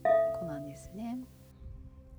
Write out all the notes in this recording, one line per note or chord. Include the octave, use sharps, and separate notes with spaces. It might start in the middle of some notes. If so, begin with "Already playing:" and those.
A4 E5 F5 D#6